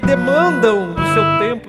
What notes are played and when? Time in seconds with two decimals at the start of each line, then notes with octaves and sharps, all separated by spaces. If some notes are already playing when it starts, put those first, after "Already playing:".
0.03 F3 F#3 B3 B4
0.97 G1 E4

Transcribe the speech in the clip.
demandam do seu tempo,